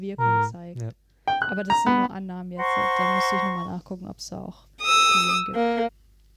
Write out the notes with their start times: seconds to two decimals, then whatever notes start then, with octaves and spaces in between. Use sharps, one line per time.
0.20 A#4
1.28 G5
1.42 F#6
1.70 A#5
1.86 B3
2.59 C5 F#5 A#5 C6 C#6
4.81 D#6 E6
5.55 A#3